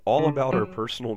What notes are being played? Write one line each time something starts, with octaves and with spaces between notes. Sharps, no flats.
D3
F#3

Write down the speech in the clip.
all about our personal